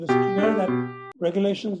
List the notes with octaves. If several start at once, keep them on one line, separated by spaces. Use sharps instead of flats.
B2 G4
A3 D4
B2